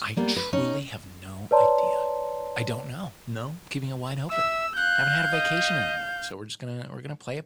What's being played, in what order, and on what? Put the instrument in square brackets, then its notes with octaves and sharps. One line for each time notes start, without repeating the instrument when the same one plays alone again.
[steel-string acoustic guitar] G3 A#3 B3
B4
C#4 D#4
[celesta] B4 C#5 D5 A5 A#5 C6
[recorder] E5 [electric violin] E6
[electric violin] F5 G6 [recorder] F#6
[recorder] D#5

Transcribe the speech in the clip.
I truly have no idea. I don't know. no. I'm keeping it wide open. Haven't had a vacation in a minute, so we're just gonna we're gonna play it